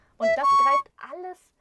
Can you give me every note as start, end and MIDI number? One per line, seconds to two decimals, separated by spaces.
0.22 0.35 76
0.43 0.78 85